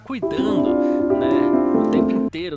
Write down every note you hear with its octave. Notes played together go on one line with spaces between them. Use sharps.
E4 G4
C4
D4
E4
D4 F4
F4
E4 G4
E4
D4 F4
C4 E4
A3 C4
A#3
A3 C4